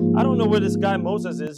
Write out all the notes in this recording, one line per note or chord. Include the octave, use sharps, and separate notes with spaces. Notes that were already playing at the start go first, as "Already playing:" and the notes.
Already playing: G#2 F3 A#3 F4